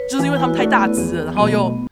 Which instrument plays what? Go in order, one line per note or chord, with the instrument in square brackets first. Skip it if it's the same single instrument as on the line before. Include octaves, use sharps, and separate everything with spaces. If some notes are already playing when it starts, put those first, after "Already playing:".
Already playing: [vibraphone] B4 C#5
[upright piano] E3 [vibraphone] B4
[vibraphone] E4
F#4
[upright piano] A3 D4 F#4
[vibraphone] B3
[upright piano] E2 [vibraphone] B3
[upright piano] B2 F#3 A3 [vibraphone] B3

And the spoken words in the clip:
就是因为他们太大只了，然后又。